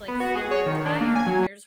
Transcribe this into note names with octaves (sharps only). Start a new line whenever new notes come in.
B3
F#4
G#4
C#5
D#3
D4
A#3
G#5
F#3